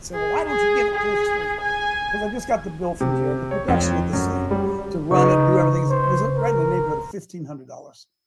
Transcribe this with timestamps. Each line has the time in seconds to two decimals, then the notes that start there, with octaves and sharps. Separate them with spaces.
0.14 G#4
0.47 G#4
0.94 G#4
1.60 G#5
3.01 C3
3.51 C#5
3.68 F2
4.13 F#2
4.51 G3
5.11 C#3 D#4 B4 C#6
5.90 C5
6.38 A#4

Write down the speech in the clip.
Say, well, why don't you give it to us free? Because I just got the bill from Jared. The production of this thing to run it, do everything was right in the neighborhood of fifteen hundred dollars.